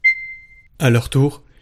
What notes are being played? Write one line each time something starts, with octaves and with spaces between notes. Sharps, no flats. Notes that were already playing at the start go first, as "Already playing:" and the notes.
C7